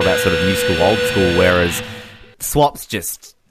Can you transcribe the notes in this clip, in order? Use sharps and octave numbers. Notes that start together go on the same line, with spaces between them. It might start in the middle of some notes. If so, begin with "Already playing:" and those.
A2 A#3 B4